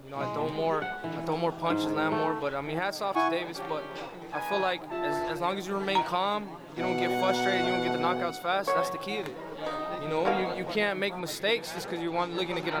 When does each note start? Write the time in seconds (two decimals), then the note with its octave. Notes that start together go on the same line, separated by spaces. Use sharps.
0.20 G#3
0.82 F#5
1.04 E3
1.70 G#2
2.12 A3
3.15 E4 F#5 G#5 C#6
3.55 C#4 D4 G4
4.33 D#3 B4 G#5
4.91 F4 E5 A5
5.95 A#5
6.78 B2 F#5
8.67 F#3 C#5
9.66 D#4
10.25 B2 A#3 F5